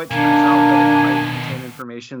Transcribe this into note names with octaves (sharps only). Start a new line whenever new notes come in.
B2 D#3 A#3 D4 G#5